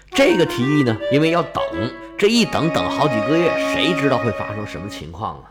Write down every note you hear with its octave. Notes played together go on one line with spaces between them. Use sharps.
F#4
D#4
F4
G4
E4
D5
E5
C#5
E4
C#4 D#5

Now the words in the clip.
这个提议呢，因为要等，这一等等好几个月，谁知道会发生什么情况呢？